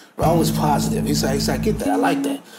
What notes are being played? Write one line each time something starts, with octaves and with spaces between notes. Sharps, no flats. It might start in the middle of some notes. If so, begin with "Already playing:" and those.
A1 D#3 A3
C#4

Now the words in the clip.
You're always positive. He said, he said, I get that. I like that.